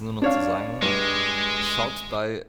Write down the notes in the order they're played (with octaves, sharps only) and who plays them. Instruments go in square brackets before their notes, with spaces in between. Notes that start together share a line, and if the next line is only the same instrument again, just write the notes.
[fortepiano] D4 C#5 F5
[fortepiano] G2 [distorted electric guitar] G#3